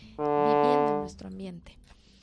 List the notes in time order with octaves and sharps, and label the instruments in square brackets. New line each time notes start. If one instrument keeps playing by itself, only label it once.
[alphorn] D3